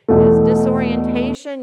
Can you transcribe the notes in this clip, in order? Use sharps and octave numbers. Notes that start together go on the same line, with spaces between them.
E2 B2 A3